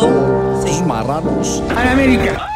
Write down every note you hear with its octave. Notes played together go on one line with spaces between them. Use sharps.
C2 C3 G3 C4 A#4 D5
A#4 D5
A4 C5
C2 C3 E3 A#3 D4
A#4 D5
G4 A#4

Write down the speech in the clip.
no, no, Sí. Sus marranos. ¡A la América!